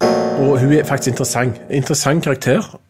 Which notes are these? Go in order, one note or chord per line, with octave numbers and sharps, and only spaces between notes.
F2 A#2 F#3 A3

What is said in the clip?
Og hun er faktisk interessant. Interessant karakter